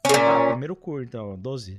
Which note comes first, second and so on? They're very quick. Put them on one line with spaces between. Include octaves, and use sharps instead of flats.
C#4 C#3 A#2